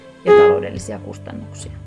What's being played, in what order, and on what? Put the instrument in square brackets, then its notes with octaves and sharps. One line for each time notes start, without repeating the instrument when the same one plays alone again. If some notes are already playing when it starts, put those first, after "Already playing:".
[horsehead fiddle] G#4